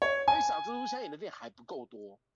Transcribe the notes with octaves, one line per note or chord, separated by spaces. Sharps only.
C#5
G#5